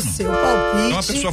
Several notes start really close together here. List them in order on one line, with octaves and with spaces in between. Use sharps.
A4 F4 D5